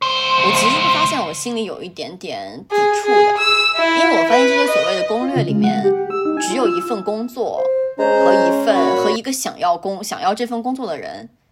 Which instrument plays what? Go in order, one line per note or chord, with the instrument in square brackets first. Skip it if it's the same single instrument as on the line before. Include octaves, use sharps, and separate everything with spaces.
[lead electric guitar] C#2 C5
[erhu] G#4
G#4
E6
E4
B4
D#5
[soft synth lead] F4
C#3
G#3
F#5
G4
E6
D#4
G#5
F4
E6
[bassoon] C5
[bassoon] G#3 [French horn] C#4 [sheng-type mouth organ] C5 A#5
[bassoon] A#2 [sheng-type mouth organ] F#4 C#5 B5